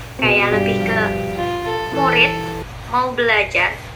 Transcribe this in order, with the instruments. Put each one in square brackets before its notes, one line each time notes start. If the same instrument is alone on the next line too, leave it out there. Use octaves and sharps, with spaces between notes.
[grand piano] C4
[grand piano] B2 B3 [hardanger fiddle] G4
[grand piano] G2 G3
F3
[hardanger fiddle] F4
A4
[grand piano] E3 [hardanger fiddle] A4